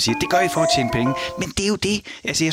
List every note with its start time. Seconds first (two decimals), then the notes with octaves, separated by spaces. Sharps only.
0.08 D4 A5
0.25 G4
0.32 F5
0.41 G4
0.58 F4 E5
0.70 F5
0.74 F4
0.81 G5
0.90 F4 A5
1.06 C5 C6
1.22 C5